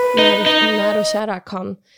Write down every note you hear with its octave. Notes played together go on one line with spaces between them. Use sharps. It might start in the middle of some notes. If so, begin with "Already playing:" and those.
Already playing: B4
D#4
D#4 D#5